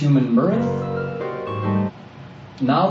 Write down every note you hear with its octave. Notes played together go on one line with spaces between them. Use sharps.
F#1 A#3 B4
E6
F6
F#4 G4 C5 D5 D#5
G#2 C#6 E7
G3 A3 D#4 G4 C5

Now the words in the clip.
human birth now